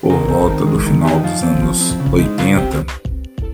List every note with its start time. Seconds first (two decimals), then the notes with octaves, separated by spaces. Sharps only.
0.09 C#3 A#4
0.28 C4
0.47 D#3
0.67 G#3
0.86 D#3
1.04 D#4 G4
1.23 F3 F4
1.42 C4
1.62 F3
1.81 C4
2.00 C#3
2.19 G#3 D#4
2.38 C#3 F4
2.57 C4 G4